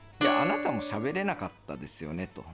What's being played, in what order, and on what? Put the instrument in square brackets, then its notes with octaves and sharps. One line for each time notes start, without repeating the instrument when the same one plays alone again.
[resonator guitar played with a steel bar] D4 C#5